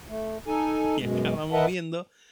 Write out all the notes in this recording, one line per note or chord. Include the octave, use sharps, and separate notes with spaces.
A3
D#4 A4 G#5
F#2 B2 G#3
A#4 B4 D#5 E5 F#5 A5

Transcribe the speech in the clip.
Y acá vamos viendo